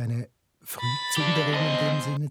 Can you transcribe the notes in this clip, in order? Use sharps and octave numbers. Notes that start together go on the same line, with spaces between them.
B5 A6
D4 G4
E2 C5 D#5